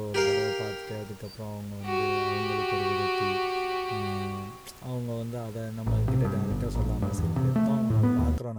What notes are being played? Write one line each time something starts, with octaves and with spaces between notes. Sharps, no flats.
G4 A#4 F5
F#4 G4
A1
C3
G2
G1
A#1
G2
E2
C3
A3
A2
B3
D#2